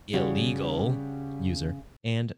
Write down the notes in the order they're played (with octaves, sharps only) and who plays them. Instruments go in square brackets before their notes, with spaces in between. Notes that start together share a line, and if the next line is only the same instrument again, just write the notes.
[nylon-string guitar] C#3 [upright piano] G3 F#4 G4